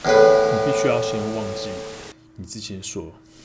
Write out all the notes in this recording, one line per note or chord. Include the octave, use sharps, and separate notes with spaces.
E2 A2 B4